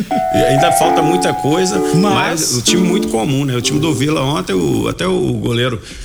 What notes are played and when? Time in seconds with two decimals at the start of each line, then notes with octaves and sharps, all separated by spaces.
0.11 E5 F#5
0.35 E5 F#5
0.58 F5 G5
0.81 C#4 F4 A4 F#5 G#5
1.75 D4 F#4 A4
2.67 A3 D4 F4 A4
3.61 C4 D#4 G4
4.54 A#3 C#4 F4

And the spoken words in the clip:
Ainda falta muita coisa, Mas- mas, o time muito comum, né? O time do Vila ontem, o- até o goleiro